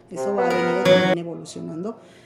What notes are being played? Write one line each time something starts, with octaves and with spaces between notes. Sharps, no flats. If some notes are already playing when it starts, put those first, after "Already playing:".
C3
B3
A#4
F#3